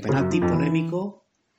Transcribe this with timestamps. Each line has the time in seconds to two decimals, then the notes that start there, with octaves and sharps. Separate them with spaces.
0.09 C#3
0.20 F#2
0.31 F3
0.42 F2
0.53 E3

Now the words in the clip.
Penalti polémico